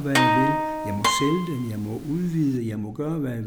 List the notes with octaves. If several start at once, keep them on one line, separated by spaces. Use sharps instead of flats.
D#4
C6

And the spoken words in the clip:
hvad jeg vil, jeg må sælge den, jeg må udvide, jeg må gøre, hvad jeg